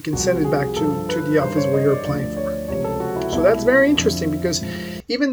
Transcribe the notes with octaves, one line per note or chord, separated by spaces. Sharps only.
C2 C3 F3 F#4
G#4
G2 D3 F3 A4
B4
G2 D#3 C5
C#5
D#5
D5
D2 D3 F3 D5
C#5
C#2 C3 F3 C#5
A4
F#4
E4
C2 B2 E4
F2 D3 F3
G#2 F3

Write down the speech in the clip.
can send it back to, to the office where you're applying for. So that's very interesting because even